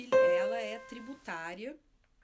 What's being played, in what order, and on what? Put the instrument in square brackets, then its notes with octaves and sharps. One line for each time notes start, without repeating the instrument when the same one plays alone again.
[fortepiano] C5